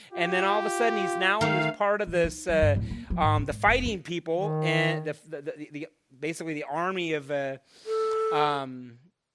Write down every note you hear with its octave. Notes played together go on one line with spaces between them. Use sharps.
F4 G4
D#3 A3 F5
E3
D#4
F#3
G2
D1
A#3
F3
G#2
C3
G#2
F1
C#4
D#3
A4